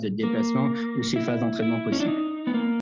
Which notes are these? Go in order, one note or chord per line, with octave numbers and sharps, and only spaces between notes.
A#3
E4
E4
C#4
D4
D#4
B3
A#3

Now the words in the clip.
de déplacement ou ces phases d'entraînement possibles.